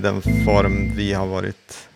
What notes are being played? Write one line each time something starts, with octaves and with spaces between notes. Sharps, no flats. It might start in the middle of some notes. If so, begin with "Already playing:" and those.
B1 A2 E3 A3 B3 C7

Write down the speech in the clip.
den form vi har varit